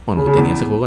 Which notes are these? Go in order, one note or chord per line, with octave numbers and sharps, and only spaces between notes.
C#3
C#3
E2